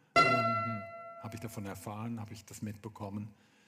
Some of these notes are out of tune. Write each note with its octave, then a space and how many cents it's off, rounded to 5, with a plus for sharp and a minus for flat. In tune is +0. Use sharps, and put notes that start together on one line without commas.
E5 +45